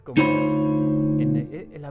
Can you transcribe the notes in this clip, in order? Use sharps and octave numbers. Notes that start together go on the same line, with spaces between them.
D2 D#4 F4 C5 C#5 B5